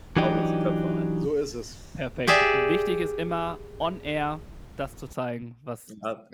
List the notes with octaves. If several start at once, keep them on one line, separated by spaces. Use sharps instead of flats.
E3 F#3 D4 D#4 G4
G4 G#4 D5 E5